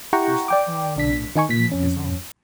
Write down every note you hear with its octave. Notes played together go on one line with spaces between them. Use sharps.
E4 G4 F#5 G5 A#5 C#6
D5 G5 D6
B1 D4 B6
D#3 D#4 G#5 C#6
A#2 B6
F2 C#4